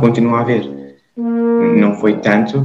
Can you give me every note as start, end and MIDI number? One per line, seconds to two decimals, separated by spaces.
0.10 0.89 37
1.18 1.84 58
1.95 2.47 30